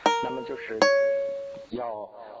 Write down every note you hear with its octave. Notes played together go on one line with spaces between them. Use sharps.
A#4
C#5